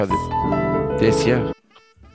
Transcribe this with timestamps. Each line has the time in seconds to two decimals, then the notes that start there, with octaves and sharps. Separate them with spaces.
0.09 E1 B5
0.31 A5
0.42 E2 D3 G3
0.52 E5
0.73 C#2 A4
0.90 B4
1.06 C#3 E3 A4
1.23 B4